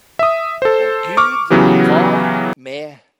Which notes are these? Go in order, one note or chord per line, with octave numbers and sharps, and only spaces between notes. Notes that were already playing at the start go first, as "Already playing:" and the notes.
E5 D#6
A4 C5
C#6 D6 F6
C#3 E3 F#3 B3 G4